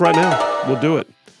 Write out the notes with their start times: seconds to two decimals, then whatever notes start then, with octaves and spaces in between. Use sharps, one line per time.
0.05 G#4
0.14 A#5
0.23 F#5
0.31 E5
0.40 D5